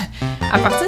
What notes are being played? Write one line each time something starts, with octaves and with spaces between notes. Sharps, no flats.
C3
F2 A#5 A6
G#2 A#3 G4
B4 D5 F#5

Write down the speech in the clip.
à partir